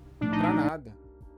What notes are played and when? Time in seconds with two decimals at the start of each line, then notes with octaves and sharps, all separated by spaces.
0.21 A#2 F3 A3 D4
0.32 D#4
0.43 D4